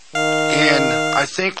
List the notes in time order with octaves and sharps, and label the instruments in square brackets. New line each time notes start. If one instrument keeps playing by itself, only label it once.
[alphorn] D#3 [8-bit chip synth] F5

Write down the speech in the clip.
in I think